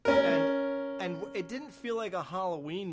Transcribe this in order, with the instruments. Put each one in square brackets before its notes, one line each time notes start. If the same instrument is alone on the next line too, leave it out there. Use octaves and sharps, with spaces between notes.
[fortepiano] C#4 A#4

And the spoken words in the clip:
and and it didn't feel like a halloween